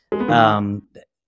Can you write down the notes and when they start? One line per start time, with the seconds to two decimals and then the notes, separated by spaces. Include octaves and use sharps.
0.12 G#3
0.20 B3
0.28 D#3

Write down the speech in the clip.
um